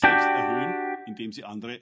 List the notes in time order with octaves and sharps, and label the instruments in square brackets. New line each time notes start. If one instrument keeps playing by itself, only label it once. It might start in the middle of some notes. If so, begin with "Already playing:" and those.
[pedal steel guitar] D4 F#4 G4 G5